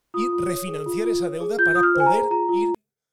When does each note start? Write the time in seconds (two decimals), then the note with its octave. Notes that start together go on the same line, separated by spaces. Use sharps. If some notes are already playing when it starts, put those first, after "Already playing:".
0.14 F4 D#6
0.33 F4
0.50 C#5
0.68 G#4
0.86 F4
1.04 F4
1.23 C#5
1.40 G#4
1.58 F4 G6
1.75 F4 D#6
1.83 F6
1.95 C5
2.00 G#5
2.06 A#5
2.13 G#4
2.30 F4 A#5
2.49 F4